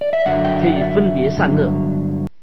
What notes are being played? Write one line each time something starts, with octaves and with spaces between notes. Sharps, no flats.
D5
E5
F#2 D3 F#3 F#5
G5
E5
F#5
D5
E5
G2 D3 F#3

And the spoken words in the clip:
可以分别善恶。